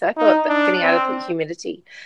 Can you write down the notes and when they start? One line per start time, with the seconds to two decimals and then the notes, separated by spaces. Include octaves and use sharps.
0.17 D#4
0.48 D4
0.82 C4